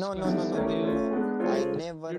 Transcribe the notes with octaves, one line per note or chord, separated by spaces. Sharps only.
D#3 G3 B3 E4 A4
A3 C#4 E4 G4 A#4
A3 C#4 F4
G#3 B3 D4
G#3 C4 F4 A4 C#5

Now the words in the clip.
no, no, no, classes? no, no, you no. I never